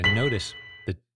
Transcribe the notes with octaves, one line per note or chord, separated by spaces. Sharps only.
B6 F#7